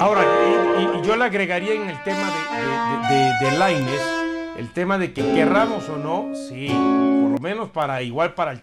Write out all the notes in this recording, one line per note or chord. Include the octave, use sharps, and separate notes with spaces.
F4 G#4 A#4 C5 D5 D#5
D4
D4
A#3
F#5
C5
E4
G#3 A3 C4 C#4 G4
C#4 C#5 D#5
A3 B3 C#4 F#4 C#5 D5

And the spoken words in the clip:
Ahora, y, yo le agregaría en el tema de, de, de, Laines, el tema de que querramos o no, sí, por lo menos para igual para el